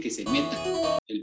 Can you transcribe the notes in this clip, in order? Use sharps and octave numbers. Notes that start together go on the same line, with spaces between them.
E3 B3 C#4
G#4
F#4
E4
E3 A#3 C#4 D#4